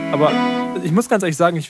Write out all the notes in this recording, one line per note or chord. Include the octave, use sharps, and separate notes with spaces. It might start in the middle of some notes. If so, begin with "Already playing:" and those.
Already playing: E3 G#3 C#4 E4
B3 B4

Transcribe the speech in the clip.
aber ich muss ganz ehrlich sagen, ich